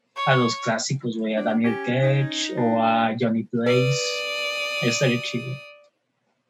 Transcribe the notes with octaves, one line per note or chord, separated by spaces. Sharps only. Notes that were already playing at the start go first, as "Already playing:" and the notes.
C#5
D4
C#4 G4
D#4
D4
B4 D5 D#6